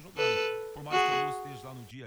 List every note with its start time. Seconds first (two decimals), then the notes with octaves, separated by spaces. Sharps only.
0.17 A4 B4
0.92 F#4 G#4